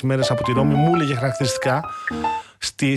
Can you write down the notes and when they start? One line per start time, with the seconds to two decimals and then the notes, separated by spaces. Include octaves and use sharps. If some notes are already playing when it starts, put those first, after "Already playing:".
0.22 D5
0.44 C6
0.56 D2
0.75 F#5
0.94 E6
1.17 E5
1.41 C5
1.63 G#5
1.84 D#6
2.10 D#2
2.24 A5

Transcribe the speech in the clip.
ημέρες από τη Ρώμη, μου έλεγε χαρακτηριστικά. Στη,